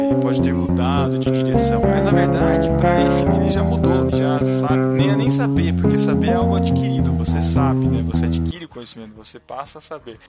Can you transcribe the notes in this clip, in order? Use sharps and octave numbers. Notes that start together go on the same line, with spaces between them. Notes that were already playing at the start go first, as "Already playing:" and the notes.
Already playing: C#4
C3
F2
F2
C3
C3
C#2 A#3
C#2 G3
C#3 F3
F3
C#2 E3
C#2
F3
C#3
E2 G3
E2
C3
C3
C3
C3
C#3
C#3
F2
C#3 G#3
F2
A#3
F2
C3
E2
E2
C3
E2
E2